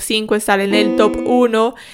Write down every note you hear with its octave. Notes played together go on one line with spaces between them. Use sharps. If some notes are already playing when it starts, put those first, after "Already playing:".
B3 E4 C5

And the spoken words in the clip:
5, estar en el top 1,